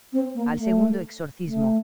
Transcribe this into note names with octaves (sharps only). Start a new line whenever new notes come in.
C4
A#3
A3
A3